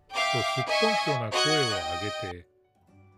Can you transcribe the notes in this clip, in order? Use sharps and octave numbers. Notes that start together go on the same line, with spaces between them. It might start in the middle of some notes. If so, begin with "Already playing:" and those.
E5 F5 G5 D6
D#5 E5 G#5 C#6
F#4 D#5 F#5 F#6 G#6
D#5 G5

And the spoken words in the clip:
とすっとんきょうな声を上げて